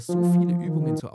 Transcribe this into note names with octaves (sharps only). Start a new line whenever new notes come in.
F3
D#3